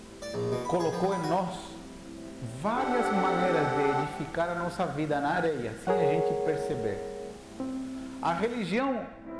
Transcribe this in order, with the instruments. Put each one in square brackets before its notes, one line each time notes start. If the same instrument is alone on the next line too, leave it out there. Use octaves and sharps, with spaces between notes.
[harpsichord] D5
A#1
B2
B5
G#4
F3
B5
F#4
[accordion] C4 D4 G4 A4 F#5
[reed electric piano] G#4 A#4 C#5 F#5
C4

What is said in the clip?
colocou em nós várias maneiras de edificar a nossa vida na areia, sem a gente perceber. A religião